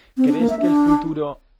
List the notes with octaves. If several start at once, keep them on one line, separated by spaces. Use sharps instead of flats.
C4
D4
A#3
E5
D4